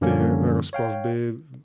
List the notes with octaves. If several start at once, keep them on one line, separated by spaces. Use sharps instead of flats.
F#2 D3 F3 G3 A#3 C#4
C#5 F5 G5